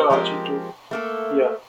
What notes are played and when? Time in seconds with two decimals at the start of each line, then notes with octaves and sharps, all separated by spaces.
0.10 F3 G#3 C4 G4 A#4
0.91 A3 A#3 A4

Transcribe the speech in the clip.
Karachi to yeah